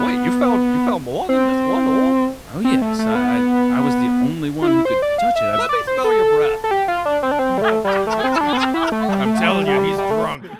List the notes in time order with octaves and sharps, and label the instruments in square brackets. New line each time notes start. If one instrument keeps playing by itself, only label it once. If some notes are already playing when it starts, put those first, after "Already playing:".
Already playing: [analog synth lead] B3
C4
C4
A3
A3
B3
F4
E4
C5
D5
F5
E5
E5
D5
C5
A4
A4
G4
F4
D4
C4
D4
C4
G3
A3
G3
A3
C4
E4
D4
B3
C4
E4
A3
G3
A3
A3
G3
G3
G3
A3